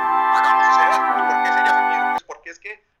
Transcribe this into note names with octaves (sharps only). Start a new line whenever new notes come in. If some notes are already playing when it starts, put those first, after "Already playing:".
Already playing: C4 E4 G4 A5 C6
B3 D4 G4 F#5 A5